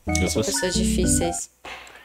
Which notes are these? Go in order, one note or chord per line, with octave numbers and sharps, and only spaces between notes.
E2 G3 D#4 D#5 F#5 C#7
C#4
A#5 F#6 A6
B1 D#3 F#3 A3
G1 E2 D3 B3 D4 F#6
F5 G5